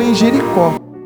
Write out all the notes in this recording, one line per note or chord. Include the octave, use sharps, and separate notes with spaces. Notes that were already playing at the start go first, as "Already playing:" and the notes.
Already playing: A2 G3 A#3
D#5
A#2 G3 A#3